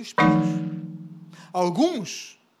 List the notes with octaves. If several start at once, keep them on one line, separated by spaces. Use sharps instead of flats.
D#3 F3 F#3 A3 D#4